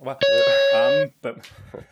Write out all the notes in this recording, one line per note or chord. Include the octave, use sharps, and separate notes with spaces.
C#5